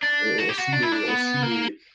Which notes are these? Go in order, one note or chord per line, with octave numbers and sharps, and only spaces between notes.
D4
F#4
G4
F#4
D4
E4
D4
B3
A#3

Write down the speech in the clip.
on, suit, des, on suit des